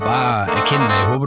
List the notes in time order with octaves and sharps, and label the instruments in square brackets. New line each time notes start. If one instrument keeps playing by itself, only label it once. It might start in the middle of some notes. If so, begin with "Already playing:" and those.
Already playing: [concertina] A3 D4 A4 D#5 F#5
[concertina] A3 D4 A4 D#5 F#5 [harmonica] A#3
[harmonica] C4
A#3
C4
A#3
C4